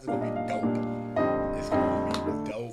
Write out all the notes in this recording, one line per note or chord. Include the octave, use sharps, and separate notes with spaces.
A#2 G3 A#3 D4 F5
D#5
F5
F5
A#2 G3 A#3 D4
F2 D3 G3 C4 D#5
F2 D3 G3 C4 D#5
D3 A3 D4